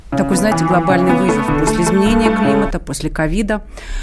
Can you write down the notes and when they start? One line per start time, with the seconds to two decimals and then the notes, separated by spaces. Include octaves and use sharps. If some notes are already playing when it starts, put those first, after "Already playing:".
0.12 C#3
0.32 B3
0.51 E3
0.71 E3
0.90 C#3
1.09 B3
1.29 A3
1.48 D3
1.67 A3
1.87 A3
2.06 G2
2.26 A3
2.45 C#3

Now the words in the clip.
такой, знаете, глобальный вызов после изменения климата, после ковида.